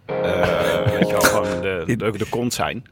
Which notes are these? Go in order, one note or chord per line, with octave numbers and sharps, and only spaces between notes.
F2 G#2 C#3 A#4